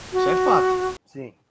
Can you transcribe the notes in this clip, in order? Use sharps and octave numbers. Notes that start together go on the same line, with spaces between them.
F#4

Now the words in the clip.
Isso é fato. Sim,